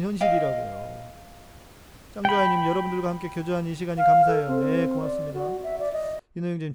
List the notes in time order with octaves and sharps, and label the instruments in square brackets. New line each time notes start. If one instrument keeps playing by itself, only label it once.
[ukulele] D#5 F5 G5
[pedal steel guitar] G5 B5
[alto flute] F5
A4
C4
D5
F#4
E5
D5
D#5